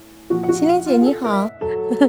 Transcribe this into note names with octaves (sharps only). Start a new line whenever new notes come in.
A#2 F3 F#4
F#4
F4
G#4
A4
A#4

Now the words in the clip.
心灵姐你好，